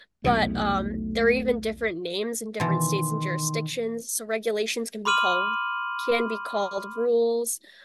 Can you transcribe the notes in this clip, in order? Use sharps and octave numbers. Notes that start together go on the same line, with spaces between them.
B1 E2 C3 A3
B2 D#3 E3 C6
B5 C6 D6 F6 D#7 F#7